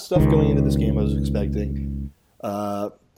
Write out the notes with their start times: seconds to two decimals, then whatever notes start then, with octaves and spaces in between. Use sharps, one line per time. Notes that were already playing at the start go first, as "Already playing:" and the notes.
0.16 C#2 D#3